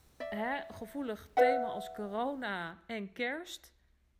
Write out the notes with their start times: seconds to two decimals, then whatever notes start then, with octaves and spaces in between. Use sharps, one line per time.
0.20 D5 E5
1.37 B4 E5 F#5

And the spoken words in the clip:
hè, gevoelig thema als corona en kerst.